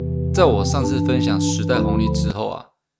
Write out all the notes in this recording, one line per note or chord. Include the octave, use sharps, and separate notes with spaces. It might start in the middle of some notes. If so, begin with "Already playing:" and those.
Already playing: E2 C3 E3
C4
G2 E3 D4
D2 D3 F3 E4